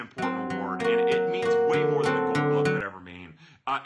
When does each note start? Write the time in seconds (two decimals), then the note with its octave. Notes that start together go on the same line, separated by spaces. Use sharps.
0.18 F#3 C4
0.50 F#3
0.80 A#3 F#4
1.12 F#3
1.42 A#3 F#4
1.73 D3
2.03 F#3 C4 F#4 A4
2.35 D3
2.65 F#3